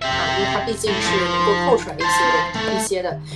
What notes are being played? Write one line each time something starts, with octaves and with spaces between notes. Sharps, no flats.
G4 E5
A2
F3
C5 A5
A3